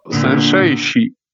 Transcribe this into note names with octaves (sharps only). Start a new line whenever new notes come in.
A#2 D3 B3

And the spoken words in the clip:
Совершающий,